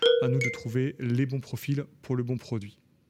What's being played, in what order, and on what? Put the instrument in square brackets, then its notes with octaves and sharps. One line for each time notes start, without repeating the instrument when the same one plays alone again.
[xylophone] A#4 B4
C7 C#7